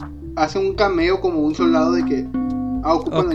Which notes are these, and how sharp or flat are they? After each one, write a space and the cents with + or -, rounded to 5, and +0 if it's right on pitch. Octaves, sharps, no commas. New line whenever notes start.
C4 -15
C4 -40